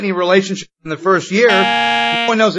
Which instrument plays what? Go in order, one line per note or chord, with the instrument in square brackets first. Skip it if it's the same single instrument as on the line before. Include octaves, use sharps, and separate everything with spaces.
[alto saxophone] A#3 [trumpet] G#5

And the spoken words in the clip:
any relationships in the first year. No one knows